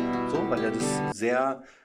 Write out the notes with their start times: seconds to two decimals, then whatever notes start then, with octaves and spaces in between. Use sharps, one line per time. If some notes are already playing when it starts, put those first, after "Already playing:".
Already playing: B2 G3 B3 E4
0.13 F#4
0.35 G4
0.57 G4
0.80 D3 G3 B3 A4